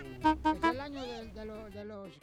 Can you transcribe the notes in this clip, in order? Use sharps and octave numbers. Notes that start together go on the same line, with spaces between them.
D#4
D#4
E4